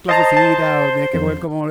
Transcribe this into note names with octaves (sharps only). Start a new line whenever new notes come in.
C5 D#5 A5 A#5
A5
F2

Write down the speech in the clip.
clasecitas o tienes que coger como...